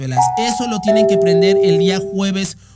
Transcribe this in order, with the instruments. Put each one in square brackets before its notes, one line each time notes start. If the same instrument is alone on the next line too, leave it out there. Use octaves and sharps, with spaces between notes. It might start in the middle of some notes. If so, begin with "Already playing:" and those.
[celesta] F#5 G#5 A#5
[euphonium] G4 [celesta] E5